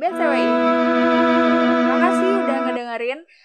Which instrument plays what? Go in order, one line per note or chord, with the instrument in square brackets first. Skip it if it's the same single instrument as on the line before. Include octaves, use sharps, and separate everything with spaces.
[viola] B3 E4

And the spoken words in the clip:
BTW ini gitu. Terima kasih udah ngedengerin.